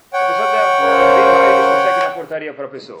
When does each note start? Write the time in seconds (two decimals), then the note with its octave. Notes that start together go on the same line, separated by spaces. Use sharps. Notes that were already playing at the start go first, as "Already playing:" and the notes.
0.13 C#5 F#5 G5
0.81 C#3 A#4 C5